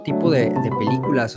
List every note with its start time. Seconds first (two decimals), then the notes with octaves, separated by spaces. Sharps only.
0.08 F#3 A3 D4
0.25 C3
0.40 F#3 A3 D4
0.56 C3 A5
0.71 G3 B3 B5
0.87 C3 A5
1.03 G3 B3 B5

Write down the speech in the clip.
tipo de, películas.